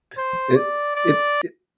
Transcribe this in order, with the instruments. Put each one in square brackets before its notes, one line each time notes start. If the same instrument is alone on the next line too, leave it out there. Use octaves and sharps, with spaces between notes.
[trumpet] C5
D5
D5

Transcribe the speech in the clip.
Äh, äh, äh